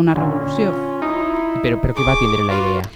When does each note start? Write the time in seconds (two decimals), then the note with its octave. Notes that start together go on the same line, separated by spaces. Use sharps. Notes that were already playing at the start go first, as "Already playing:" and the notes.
0.15 A#2 D3 C#4
0.55 F4
1.02 D#4 E4
1.96 G#4 C#6 D6
2.50 F4 F#4 B4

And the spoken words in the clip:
una revolució. Però, però qui va tindre la idea?